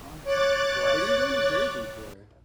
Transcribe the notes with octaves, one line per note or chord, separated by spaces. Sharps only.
C#5 D6 F#6 A6